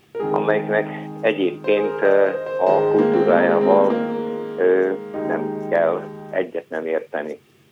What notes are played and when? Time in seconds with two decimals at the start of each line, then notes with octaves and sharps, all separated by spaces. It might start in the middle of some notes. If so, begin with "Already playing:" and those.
0.15 A#4
0.19 F2 D#3 G#3 G#4
1.64 C5
1.77 G#4
1.84 A#4
2.05 D#5
2.25 C5
2.46 C5
2.67 G#2 D#3 G#3 C5
2.98 A#3
3.13 C4
3.29 A#3
3.49 G#3
3.61 C4
3.70 A#3
3.90 A#3
5.14 D#2 D#3 G#3 D#4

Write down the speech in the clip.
amelyiknek egyébként a kultúrájával nem kell egyet nem érteni.